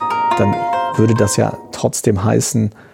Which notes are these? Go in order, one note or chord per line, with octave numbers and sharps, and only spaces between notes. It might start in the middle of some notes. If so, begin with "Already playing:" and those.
Already playing: A#5 D#6
A#4
F4
F5
C5
C5
C5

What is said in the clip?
dann würde das ja trotzdem heißen,